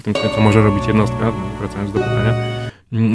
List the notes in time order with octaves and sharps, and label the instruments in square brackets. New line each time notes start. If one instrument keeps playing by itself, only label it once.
[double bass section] F1 B1 [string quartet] A2 F#3 D4 [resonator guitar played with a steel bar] C#5
[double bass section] C#2 A#2 C#3 [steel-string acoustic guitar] F#4 D#5 [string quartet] F#5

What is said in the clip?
w tym sensie, co może robić jednostka, wracając do pytania, mm,